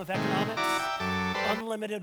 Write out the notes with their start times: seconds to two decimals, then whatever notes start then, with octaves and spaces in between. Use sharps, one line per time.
0.14 A2 C3 D#3 G#3
0.57 E4 F#4 D5 A#5 D6
0.79 E5 G5
1.00 F#2 A4 D6
1.35 G3 A4 B4 C5 D5